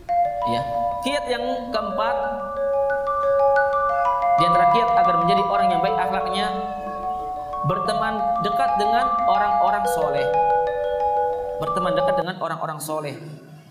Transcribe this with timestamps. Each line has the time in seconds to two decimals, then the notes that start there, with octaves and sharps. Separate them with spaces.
0.09 F5
0.25 D5
0.42 B5
0.58 D5
0.74 F5
0.91 D5
1.08 B5
1.25 D5
1.41 F5
1.58 D5
1.74 D6
1.91 C#5
2.07 G#5
2.23 F#6
2.40 D6
2.57 C#5
2.73 G#5
2.90 F#6
3.07 D6
3.23 C#5
3.39 G#5
3.56 F#6
3.73 D6
3.89 F5
4.05 B5
4.22 F5
4.39 D6
4.55 F5
4.71 B5
4.88 F5
5.05 D6
5.22 F5
5.38 B5
5.54 F5
5.71 F#5
5.88 A4
6.04 D5
6.20 C#6
6.37 F#5
6.54 A4
6.70 D5
6.87 C#6
7.03 F#5
7.20 A4
7.36 D5
7.53 C#6
7.70 D6
7.86 F5
8.02 G#5
8.19 F5
8.36 D6
8.52 F5
8.68 G#5
8.85 F5
9.02 D6
9.19 F5
9.35 G#5
9.51 F5
9.68 G#5
9.85 B4
10.02 D5
10.18 B4
10.34 G#5
10.50 B4
10.67 D5
10.84 B4
11.00 G#5
11.17 B4
11.33 D5
11.49 B4
11.67 D6
11.83 C#5
12.00 G#5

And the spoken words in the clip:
Ya. Kiat yang keempat di antara kiat agar menjadi orang yang baik akhlaknya berteman dekat dengan orang-orang soleh. Berteman dekat dengan orang-orang soleh.